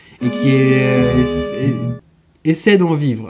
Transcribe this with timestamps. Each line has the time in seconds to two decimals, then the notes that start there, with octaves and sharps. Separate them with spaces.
0.21 G#3 A#3 B3 D5
0.97 C#2 D#3 B3
1.63 B2 E3 A#3